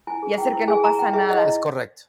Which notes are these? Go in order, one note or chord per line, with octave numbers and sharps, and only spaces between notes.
E4 G#5
G#4
E4 G5
E4
G#4 G#5
E4 A#5
E4 G5
G#4 E5
E4 D#5
E4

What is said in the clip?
y hacer que no pasa nada. Es correcto.